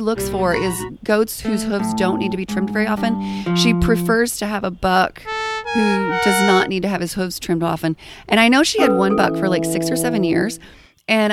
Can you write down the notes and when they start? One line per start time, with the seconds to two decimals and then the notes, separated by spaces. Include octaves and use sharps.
0.15 C2 A#2 G3
0.50 A#1 F#4 A#5 B5
1.45 A3
1.79 A2
2.48 G#2
2.97 G2
3.46 F3
5.27 A4
5.66 A#4 G#5
6.11 F#5
8.78 C#4 A4 B4
9.10 E3 A4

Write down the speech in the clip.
looks for is goats whose hooves don't need to be trimmed very often. She prefers to have a buck who does not need to have his hooves trimmed often. And I know she had one buck for like six or seven years, and